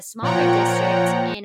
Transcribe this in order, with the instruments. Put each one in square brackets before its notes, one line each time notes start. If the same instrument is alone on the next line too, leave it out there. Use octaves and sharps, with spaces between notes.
[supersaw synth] A#2 F3 C#5 F#5 G5 A#5